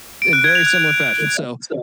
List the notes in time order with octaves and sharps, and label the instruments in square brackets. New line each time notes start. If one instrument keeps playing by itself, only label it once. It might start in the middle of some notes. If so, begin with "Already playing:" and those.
[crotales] D7
F#6
G#6
F7
F#6